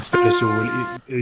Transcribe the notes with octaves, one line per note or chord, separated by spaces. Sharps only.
F4